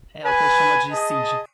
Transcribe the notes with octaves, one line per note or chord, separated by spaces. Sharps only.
B4 G#5
G#4 D#5 A5